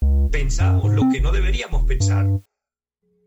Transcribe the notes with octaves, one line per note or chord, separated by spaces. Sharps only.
C#2
D1
F#2
G#2
C4
G1
D#1
G2